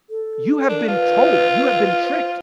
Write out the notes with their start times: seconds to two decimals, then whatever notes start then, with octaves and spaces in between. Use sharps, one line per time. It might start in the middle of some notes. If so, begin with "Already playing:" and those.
0.10 A4
0.69 D4 A#4
0.88 F4 B4
2.03 C5